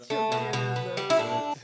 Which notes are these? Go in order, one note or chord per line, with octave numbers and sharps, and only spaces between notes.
A3
B2
B2
B3
G3
E4
A2 D4